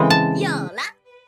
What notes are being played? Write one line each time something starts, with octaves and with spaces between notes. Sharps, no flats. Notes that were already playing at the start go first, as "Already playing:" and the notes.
Already playing: C#3 E3 G#3 C4
A5